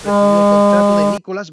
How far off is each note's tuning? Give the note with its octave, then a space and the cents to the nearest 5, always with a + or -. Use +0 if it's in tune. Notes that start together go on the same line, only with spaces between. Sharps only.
G#3 -35